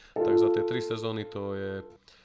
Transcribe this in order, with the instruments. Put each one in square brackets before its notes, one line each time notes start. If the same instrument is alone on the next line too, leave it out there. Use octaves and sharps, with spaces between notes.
[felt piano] F4 A4